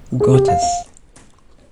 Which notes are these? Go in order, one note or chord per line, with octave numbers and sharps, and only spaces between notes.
G#4
G4
F5
F5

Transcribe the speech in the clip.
Gottes.